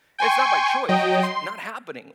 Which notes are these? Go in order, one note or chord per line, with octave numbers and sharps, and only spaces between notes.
G5 G#5 C6 C#6
F#3 D#5 G5
C6